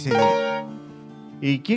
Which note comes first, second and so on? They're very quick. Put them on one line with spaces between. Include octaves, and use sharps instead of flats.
A#4 G5 C#5 A#5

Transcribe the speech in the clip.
si. Iki